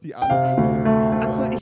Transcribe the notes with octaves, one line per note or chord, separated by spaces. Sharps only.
G5
C3 F5
D2
A3
A3